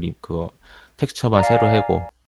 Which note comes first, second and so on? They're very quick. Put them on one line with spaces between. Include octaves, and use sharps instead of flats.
D5 A#5 F5 G#5